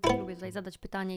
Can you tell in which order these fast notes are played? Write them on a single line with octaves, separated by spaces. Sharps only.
E4 B4 B3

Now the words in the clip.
tak lubię tutaj zadać pytanie